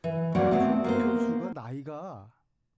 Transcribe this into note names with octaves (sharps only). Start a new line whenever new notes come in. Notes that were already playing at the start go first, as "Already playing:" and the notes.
E3
G3 A#3 C4 F#4 C#5 F#5
A3 B3 C4
A#3 B3 C5